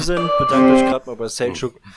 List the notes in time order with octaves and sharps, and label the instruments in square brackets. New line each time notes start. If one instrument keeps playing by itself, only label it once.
[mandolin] D5
[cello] C3 C5